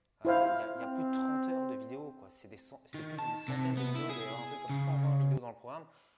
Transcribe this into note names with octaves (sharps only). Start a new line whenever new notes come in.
E4 C5 F5
C4
D#3
A5
C3
B3
E4
G#4
C#3